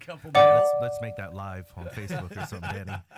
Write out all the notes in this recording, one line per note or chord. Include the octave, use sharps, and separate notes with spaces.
D5 F#5 D6